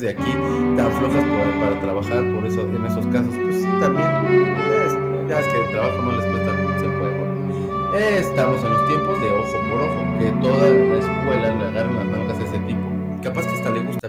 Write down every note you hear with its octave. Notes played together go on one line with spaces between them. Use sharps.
E2 D3 G3 C#4
B3
C#4
D4
G2 F#3 A3 F#4
F#4
E4
B3
F#4
G4
D2 C#3 G3 E4
F#4
A4
C#5
F#2 C#3 G3 D5
D2 C#3 G3 D5
C#5
C#5
D5
C#5
E2 C#3 F#3 A3
G4
A4
F#2 D3 F#3 A3 B4
B2 F#3 A3 C#5